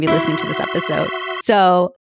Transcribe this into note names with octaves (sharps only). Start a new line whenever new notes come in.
E4 F#4 E5 C6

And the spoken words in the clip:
to be listening to this episode. So